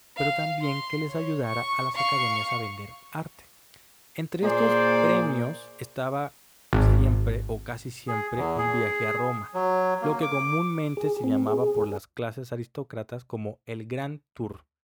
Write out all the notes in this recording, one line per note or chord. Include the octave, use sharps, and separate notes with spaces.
F5
C6
C#5
C#6
F5 C#6
A#2 A#3 G#4 C5 D5
G#1
G#4
E2
G#4
F#3
A#3
D6
G#4
C4
G#4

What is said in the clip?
pero también que les ayudara a las academias a vender arte. Entre estos premios estaba siempre o casi siempre un viaje a Roma, lo que comúnmente se llamaba por las clases aristócratas como el Gran Tour.